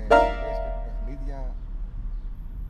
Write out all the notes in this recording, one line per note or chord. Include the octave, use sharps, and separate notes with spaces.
A#4 D5 E5 F5 A#5 F6